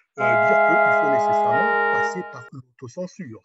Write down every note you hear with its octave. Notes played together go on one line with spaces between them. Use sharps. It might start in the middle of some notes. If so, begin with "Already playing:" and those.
G#3 E5 F5
A#4